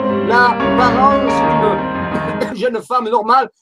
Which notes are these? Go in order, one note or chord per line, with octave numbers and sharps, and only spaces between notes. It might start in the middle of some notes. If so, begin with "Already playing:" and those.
Already playing: G#2 A#3 C4 C#4 C5
G3
G3
A#3
C2 C#4 C#5
A#2
G#3
C#4
D#2 A#3 A#4
D#3
G3
C4
F2
D#3
G#3